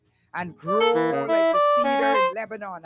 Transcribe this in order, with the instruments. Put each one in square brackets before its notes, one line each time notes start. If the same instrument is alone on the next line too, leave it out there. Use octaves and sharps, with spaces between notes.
[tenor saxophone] D5
A4
E3
C#3
E4
D5
C#4
C#4
C5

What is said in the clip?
and grow like the cedar in Lebanon.